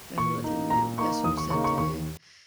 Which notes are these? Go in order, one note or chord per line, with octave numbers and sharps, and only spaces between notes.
A#2 C#6
A#3 D#4
A#2 A#5
A#3 D#4 C#6
D#2 D#6
C#6
C#3 A#3 D#4 C#6
C#6
D#2 C#6